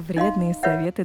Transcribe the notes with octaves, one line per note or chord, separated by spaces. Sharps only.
D#4 D#5 F5 C6
F4 B4 C#5 E5 F#5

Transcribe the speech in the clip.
«Вредные советы